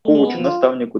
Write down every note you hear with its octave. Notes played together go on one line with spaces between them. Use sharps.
A3
G#3
B3
F3
F4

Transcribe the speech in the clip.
коучу, наставнику,